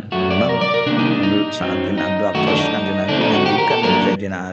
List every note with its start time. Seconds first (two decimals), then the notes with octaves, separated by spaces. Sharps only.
0.12 F#2 F#3 A3 F#4
0.31 D5
0.49 A#4
0.61 D5
0.74 A#4
0.86 C3 D#3 G3 A#3 D4
0.99 D#4
1.11 D4
1.23 D#4
1.60 F#2 F#3 C4
1.98 D#4
2.35 F#2 D#3 A3 F#4
2.47 D4
2.59 D#4
3.08 D3 A3 C4 D4
3.21 D#4
3.33 F#4
3.46 G4
3.58 A#4
3.70 A4
3.82 F#2 F#3 A#3 D4 A#4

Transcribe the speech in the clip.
Memang menurut Sa'ad bin Abi Waqqas kanjeng Nabi ngendikan niku Sayyidina